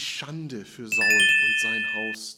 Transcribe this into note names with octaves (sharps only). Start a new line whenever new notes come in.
E7
A6
D#7
G7
E7